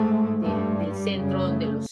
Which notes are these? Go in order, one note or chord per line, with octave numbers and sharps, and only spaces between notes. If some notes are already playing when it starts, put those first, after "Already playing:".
Already playing: G#2 A3
G2 A3
G3
F#2 C#3
A3